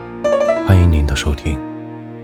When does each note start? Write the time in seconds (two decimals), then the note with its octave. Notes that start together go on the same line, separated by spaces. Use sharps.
0.24 D5
0.32 C#5
0.40 D5
0.48 E5
0.56 E4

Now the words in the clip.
欢迎您的收听，